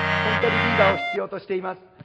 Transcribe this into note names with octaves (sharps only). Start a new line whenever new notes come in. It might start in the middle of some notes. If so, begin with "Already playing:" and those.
Already playing: F#2 D#3 F#3 D#5
F#2 D#3 F#3 F5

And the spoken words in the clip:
本当にリーダーを必要としています。